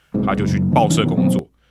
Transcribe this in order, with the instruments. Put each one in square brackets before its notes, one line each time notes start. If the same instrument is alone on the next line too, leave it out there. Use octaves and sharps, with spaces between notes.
[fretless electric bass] C2 G#2 B2
F#1
E2 D3 D#3
D#3 E3 C#4
B2 D#3 F3 F#3
F#3 B3 C4